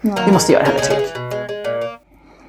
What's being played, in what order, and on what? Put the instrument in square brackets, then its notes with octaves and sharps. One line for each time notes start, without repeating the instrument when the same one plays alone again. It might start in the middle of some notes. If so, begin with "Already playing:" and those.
[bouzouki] D#3 A#3 A#4
G#3
G#3
C#3 A#3 A#4
G#3 G#4
C#3
G#3 G#4
E3
B2
G#3
G#3
A#2
A#3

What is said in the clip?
Nej. Vi måste göra henne trygg.